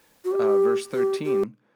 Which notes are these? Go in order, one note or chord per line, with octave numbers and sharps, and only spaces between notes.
F#4
G4
G4
G4